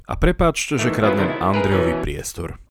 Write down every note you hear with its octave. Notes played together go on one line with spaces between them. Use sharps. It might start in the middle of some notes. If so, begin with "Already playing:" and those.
D#3 E3 A3
F#3 B3 C#4 E4 F4 B4
C3 D#3 D4 E4
E4
G#4 A#4 B4
B2 E3 C#4